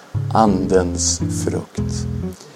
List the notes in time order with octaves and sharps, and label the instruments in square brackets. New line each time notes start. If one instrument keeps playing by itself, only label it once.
[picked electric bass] G#2 C#3
G1 C2 G#3 D4
E2 C4
F#2 A2 E3 D4
B1 E2 B2 G#3
F2 F#3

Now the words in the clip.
Andens frukt.